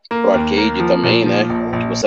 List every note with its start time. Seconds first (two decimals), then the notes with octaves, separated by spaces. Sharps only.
0.11 A#3
0.34 D#2
0.57 A#3
0.80 F3
1.03 A#2
1.26 F3
1.50 A#1
1.73 A#1